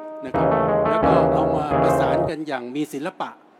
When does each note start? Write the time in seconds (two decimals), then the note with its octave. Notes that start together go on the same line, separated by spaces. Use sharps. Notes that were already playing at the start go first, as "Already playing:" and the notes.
Already playing: D#4
0.34 D#2 C#3 E3 D#4
0.51 A3
0.68 G#3
0.85 A3
1.03 D#2 C#3 E3 C#4
1.71 D#2 C#3 E3 G#4
1.88 C5
2.06 D#4